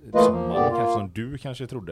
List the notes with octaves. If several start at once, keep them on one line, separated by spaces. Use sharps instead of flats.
E3 A3 A#3 F4 B4 D#5
F3 A#3
F#2 A#2 D3 B3 G4 D5
A#3 F4